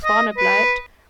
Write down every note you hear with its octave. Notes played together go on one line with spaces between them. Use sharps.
D#5
B4